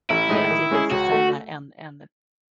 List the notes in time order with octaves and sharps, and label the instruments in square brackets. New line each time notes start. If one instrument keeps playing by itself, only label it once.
[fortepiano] A1 [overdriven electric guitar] E4
[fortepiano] A2 G#3 D#4
D#3
G#3 C#4 G#4
[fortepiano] C#2 [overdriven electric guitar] F#4
[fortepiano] A3